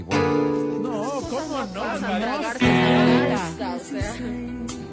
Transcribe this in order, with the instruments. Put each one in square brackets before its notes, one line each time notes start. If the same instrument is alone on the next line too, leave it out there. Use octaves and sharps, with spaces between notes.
[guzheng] D3 A#3 B3 F4 G#4 B4
[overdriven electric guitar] E2 B3 [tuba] B2